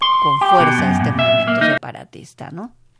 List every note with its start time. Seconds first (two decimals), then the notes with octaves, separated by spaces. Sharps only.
0.01 C6
0.41 G4
0.60 B2
0.78 F#2
1.00 A#2
1.19 E5
1.47 A#3
1.61 D#4